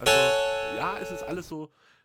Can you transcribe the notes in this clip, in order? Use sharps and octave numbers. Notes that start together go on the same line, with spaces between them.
A4 C#5 F#5 G#5 A5